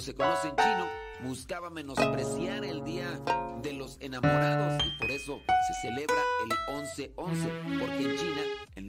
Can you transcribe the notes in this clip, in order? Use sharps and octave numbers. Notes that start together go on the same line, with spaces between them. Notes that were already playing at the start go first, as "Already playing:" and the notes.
C#5 E5 F#5 B5
A4 F#5 G5 A5 A#5
A#2 C#3 G#3 D#5 E5 D#6
F3 A#5
D3
G7
D#7
F#5
B4
E5
E3
C#4
G#4